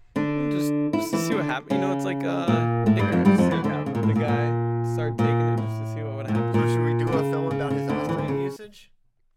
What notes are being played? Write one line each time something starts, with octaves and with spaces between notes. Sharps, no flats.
D3 D4
E4
E3 E4
D3 D4
C#3 C#4
A#2 A#3
A2 A3
G2 G3
F2 F3
G2 G3
F2 F3
E2 E3
D2 D3
C#3
A#2
A2
A#2
A#2
A#2
A2
A2
A#2
A#2
D3
C#3
C#3
C#3
D2 D3
E3
D3
C#3